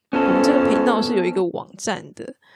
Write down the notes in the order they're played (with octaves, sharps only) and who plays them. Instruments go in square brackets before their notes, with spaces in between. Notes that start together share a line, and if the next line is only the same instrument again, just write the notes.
[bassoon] F2 [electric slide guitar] B3 A4 [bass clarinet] C#4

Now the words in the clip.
我们这个频道是有一个网站的。